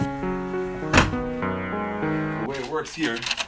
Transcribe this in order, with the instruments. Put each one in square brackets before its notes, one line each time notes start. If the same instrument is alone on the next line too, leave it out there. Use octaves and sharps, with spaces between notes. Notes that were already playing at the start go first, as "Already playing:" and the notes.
Already playing: [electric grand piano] C#3 C#4
F#3
F#4
D#3
B3
F#2
G#3
D#3